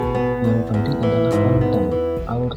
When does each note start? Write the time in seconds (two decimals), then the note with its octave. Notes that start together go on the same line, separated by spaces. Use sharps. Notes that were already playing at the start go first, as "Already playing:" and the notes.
Already playing: B2 G#4 B4
0.15 B3
0.44 E2
0.74 E2
1.03 E3
1.32 G#2
1.61 B3
1.91 E3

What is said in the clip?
yang penting adalah konten. Alur